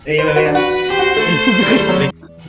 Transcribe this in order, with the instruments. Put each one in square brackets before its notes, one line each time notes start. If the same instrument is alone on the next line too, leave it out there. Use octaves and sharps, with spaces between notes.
[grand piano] C5
B4
F#4
D4
[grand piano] F#4 [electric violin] B4
[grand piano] G4 [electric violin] C5
[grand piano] F#4
A3
G3
A3
G3
F#3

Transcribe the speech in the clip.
Ella me pega a mí. Le-